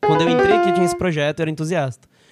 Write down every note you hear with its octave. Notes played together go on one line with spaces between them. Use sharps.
G#4
B4
B3
G4
F4